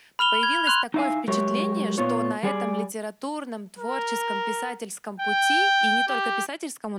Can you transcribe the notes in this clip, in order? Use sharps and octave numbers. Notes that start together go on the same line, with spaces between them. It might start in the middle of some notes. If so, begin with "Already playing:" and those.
B5 F6 F7 G7
G#6
C6 F#6 F7
D#4 E4 E5 F5 G#5
F#3 G#3 G4 A#4 C#5 E5
A#2 B3 F4 C#5
G3 G#4 D5
A#4
G5
G4